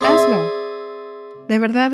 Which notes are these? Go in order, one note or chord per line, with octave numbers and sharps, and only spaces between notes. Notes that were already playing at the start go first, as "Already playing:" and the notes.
C4 G#4 D5 E5 G#5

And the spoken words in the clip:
hazlo. De verdad